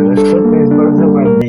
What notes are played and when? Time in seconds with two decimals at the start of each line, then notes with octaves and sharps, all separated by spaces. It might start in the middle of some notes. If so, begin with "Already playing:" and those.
Already playing: G3 D4
0.17 A4
0.45 A#3
0.71 D4
0.98 G3
1.25 A#4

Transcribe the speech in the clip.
Lesę to jest bardzo ładne